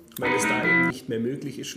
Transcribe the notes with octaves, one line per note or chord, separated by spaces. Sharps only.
B3 D4 D#4 B4
G#3 A3 D#4
F3 E4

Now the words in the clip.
weil es da eben nicht mehr möglich ist.